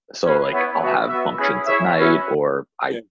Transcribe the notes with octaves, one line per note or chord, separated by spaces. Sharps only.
C#4 G#4 B4
B3 E4 C#5 E5
B3 F#4 E5
B3 F#4 E5
C#4 E4 G#4 B4
E4 G#4 C#5 E5
C#4 F#4 B4 E5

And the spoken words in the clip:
So like I'll have functions at night, or I Yeah.